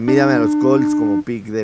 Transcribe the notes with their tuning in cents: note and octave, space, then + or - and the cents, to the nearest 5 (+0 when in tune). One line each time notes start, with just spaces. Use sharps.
D4 +35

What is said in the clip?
mí dame a los Colts como pick de